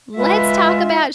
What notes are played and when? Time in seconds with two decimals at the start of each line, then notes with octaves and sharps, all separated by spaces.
0.18 G#3 F4 B4 E5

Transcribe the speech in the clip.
Let's talk about